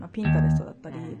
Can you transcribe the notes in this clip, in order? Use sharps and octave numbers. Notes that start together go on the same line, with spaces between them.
D#2